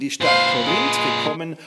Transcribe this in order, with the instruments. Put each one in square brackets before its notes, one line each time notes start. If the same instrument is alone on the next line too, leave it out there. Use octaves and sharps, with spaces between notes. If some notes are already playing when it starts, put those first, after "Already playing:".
[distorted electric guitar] A#2 B4 [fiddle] C5 F5
[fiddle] G#3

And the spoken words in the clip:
die Stadt Korinth gekommen,